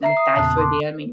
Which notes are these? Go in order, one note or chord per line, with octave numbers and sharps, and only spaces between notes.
E5 A#5 C7
D#6
E2 A#2 C#3 A5 F#6
C6 D6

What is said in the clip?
nem egy tájföldi élmény,